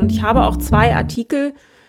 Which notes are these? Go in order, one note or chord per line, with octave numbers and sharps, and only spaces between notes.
F#2 A3
B1 F3 D4
E2 C3 D#3 A#3